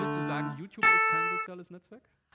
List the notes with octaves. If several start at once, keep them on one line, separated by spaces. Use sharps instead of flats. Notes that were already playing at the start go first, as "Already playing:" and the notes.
Already playing: D3 A3
A4